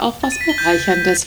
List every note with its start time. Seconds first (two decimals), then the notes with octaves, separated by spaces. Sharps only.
0.23 A6
0.32 D#7
0.41 B6
0.49 G7
0.58 G6